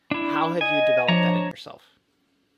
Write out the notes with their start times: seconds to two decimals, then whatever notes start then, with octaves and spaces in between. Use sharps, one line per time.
0.11 D4 E4
0.61 D#5 G#5
1.08 F3 D4 C#5 A#5